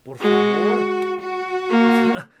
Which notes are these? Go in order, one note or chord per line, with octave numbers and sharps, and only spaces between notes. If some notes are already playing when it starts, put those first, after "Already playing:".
G#3 F#4
F#4
A#3